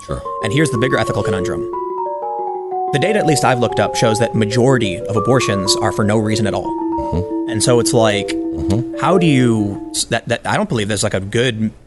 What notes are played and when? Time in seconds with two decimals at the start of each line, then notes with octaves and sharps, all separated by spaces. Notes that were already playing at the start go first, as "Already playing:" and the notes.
Already playing: C#6
0.09 C#5
0.25 A#4 C6
0.41 G4
0.59 G4
0.74 F4 C#6
0.91 F4 C#6
1.07 C#5 C#6
1.24 A4
1.40 F4
1.57 F4
1.73 F#4 B5
1.90 F#4
1.98 A#5
2.06 D5
2.22 A#4 G#5
2.39 F#4
2.47 G5
2.55 F#4
2.71 F#4 F#5
2.88 F#4
3.03 D5
3.20 A#4 F#5
3.37 F#4
3.54 F#4
3.69 G4 G#5
3.85 C5
3.94 G#5
4.02 G4
4.19 C5
4.35 G4
4.51 C5
4.68 F4
4.84 D5
5.01 B4
5.17 G#4 D6
5.33 F4
5.41 C#6
5.50 D5
5.66 F4 B5
5.83 F4
5.99 C#5
6.15 A#4
6.32 F4
6.48 F4
6.64 E4 A#5
6.78 E4 A5
6.92 A#5
6.98 D5
7.13 A4
7.30 E4
7.47 E4
7.63 E4
7.79 E4
7.96 B4
8.12 G4 F5
8.29 E4
8.44 E4
8.62 E4
8.78 E4
8.94 D5
9.10 A4 F5
9.27 E4
9.44 E4
9.60 D#4
9.76 D#4